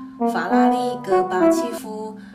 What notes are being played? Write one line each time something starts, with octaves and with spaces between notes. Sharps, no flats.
A#3
B3
F#4
E4